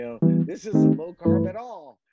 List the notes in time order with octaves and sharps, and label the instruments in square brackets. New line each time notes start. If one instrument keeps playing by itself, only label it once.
[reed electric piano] E3 G3 B3
D#3 A3 C4 D#4 G4
G2 E3 A3 E4 B4